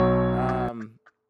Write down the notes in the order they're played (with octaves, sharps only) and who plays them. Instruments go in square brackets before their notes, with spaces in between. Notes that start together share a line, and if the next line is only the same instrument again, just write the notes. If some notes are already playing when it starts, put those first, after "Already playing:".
Already playing: [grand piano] B1 B2 F#3 C#5